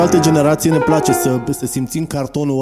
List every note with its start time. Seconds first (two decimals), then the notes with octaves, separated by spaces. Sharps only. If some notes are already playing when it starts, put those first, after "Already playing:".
Already playing: F2 C#3 G#3 D#4
0.09 F#4
0.71 B4
0.81 A#4
0.90 G#4
1.00 F#4
1.09 F4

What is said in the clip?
altă generație ne place să, să simțim cartonul